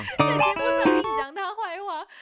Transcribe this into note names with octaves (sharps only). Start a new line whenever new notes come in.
D3 D#4 D5 D6 D#6
D5 G#5 A5 C6 D6
E4 C#5
D#4 F4 F#4 G#4 C5
A4 C#6